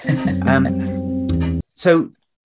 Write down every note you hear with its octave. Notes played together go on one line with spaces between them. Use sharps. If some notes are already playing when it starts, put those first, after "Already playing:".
C4
F#2
G3
C4
C4
C4
E2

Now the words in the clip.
um, so